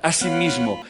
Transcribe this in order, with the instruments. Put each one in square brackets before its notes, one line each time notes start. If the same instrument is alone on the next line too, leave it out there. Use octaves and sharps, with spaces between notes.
[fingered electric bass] B3 [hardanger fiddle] F4 B5 [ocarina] C#5 [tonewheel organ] F5 F#5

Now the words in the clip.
a sí mismo